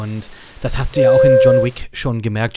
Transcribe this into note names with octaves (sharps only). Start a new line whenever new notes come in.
C5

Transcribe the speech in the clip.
Und das hast du ja auch in John Wick schon gemerkt.